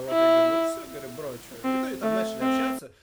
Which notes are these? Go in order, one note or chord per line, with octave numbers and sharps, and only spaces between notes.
E4
C4
A3
C4